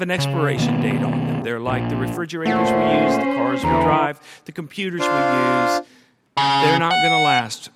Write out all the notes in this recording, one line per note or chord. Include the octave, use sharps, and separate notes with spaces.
C#3
B2 D#3 A#3 B3
A#1 A#2
A#2 A3 C#4 C5 F#5
E2 D3 E3 A#5
D4 F4 C5 F5
C#3
F#5